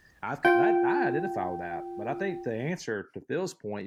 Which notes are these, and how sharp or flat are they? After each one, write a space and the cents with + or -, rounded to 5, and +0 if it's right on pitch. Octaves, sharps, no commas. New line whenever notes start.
F4 +0 G5 -15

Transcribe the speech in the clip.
i've got that i identify with that but i think the answer to phil's point